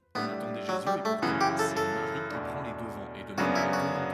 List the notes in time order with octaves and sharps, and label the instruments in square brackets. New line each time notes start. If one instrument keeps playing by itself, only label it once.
[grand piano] A2 G3 D4 [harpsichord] B3
[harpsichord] F#3
G3
A3
[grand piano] F#2 C#3 E3 [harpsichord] B3
[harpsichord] G4
A4
A4
[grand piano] E2 B2 A3 D4
[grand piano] F#2 C#3 F#3 B3 D4 [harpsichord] F#4
[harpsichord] E4
F#4